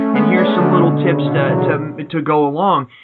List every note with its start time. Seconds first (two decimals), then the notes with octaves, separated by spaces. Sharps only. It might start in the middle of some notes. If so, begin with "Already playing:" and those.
Already playing: A3 C#4
0.13 G#3 B3
0.36 B3 D4
0.47 A3 C#4
0.57 D3 F#3
0.70 D3 F#3
0.81 B2 D3
1.02 C#3
1.25 B2 D3
1.36 C#3 E3
1.47 D3 F#3
1.57 D3 F#3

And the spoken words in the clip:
and here's some little tips to to to go along.